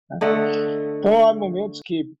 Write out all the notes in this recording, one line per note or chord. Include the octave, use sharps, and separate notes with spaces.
D3 A3 D#5 F#5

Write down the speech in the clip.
né? Então, há momentos que